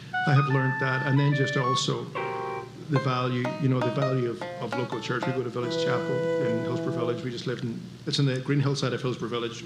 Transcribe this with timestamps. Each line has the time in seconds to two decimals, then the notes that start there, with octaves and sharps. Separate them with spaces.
0.14 F#5
0.36 D#6
0.50 A5
1.16 B5
1.32 D5
1.64 C#6
2.15 F#4 G4 A#4 C5 C#5
2.96 C5
3.45 D#4
3.81 D#4
4.02 D#5
4.41 F3
4.72 C#4
4.92 A4
5.22 F3
5.61 E3 B4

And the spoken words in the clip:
I have learned that, and then just also the value, you know, the value of, of local church. We go to Village Chapel in Hillsboro Village. We just live in, it's in the Green Hill side of Hillsboro Village.